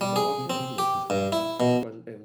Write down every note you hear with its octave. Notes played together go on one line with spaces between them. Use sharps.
G3
G#4
C4
G4
G2
E4
B2